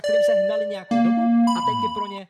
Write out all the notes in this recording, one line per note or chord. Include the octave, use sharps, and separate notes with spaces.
D5
A#3
B5